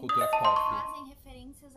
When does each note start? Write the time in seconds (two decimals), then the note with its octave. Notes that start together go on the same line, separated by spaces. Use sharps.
0.09 D#6
0.21 D#5
0.33 A5
0.45 C6
0.56 C#6